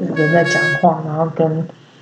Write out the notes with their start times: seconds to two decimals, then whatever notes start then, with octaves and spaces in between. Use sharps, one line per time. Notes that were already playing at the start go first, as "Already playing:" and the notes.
Already playing: C#4
0.16 C#5
0.30 F4
0.45 C#5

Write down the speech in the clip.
人在讲话，然后跟